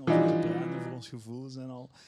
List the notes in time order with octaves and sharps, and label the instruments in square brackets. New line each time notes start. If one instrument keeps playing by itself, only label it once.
[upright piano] E3 F3 G3 D4 D#4